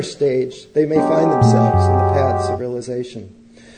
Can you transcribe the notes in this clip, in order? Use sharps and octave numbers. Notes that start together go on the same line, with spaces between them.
F#3 G#3 B3 D4 G4
A#2 A3
F#2